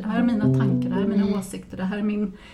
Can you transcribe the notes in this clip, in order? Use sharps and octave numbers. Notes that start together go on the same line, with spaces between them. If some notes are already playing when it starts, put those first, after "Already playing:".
C4
C3
B3
G3